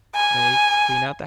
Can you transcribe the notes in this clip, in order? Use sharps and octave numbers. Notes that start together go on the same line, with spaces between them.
G#5